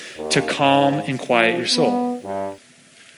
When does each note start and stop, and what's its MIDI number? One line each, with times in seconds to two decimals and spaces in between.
0.17 0.49 39
0.60 1.05 44
1.30 1.60 53
1.72 2.14 59
2.24 2.47 43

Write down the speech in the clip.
to calm and quiet your soul.